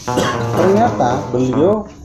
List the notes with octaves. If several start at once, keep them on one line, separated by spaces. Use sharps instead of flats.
B2
A#2
G#2
A2
G#2
G2
A2